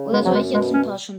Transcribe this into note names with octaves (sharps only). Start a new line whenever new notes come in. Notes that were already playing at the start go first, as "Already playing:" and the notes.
Already playing: C#3
F#2 G#3
F#3
F#2 G#3
B2 G#3
B2 C#4